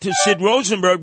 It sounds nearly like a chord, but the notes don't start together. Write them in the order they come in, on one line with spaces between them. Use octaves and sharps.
G5 F#5 D5